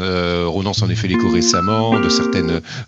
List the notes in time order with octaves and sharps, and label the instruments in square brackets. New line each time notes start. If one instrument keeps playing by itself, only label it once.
[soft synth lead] A2
[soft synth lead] A#3 [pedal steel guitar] F4
[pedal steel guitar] E6
C4 G4 A#4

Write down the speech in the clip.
Ronan s'en est fait l'écho récemment de certaines